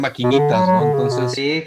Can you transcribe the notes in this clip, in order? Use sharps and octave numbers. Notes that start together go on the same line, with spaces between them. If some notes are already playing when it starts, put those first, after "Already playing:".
B2
C#3
D3
F#3
F#3
D3
C#3
B2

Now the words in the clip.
maquinitas, ¿no? Entonces, sí,